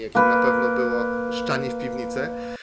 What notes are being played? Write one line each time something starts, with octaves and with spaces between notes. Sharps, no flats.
A#3 B4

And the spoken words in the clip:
jakim na pewno było szczanie w piwnicy.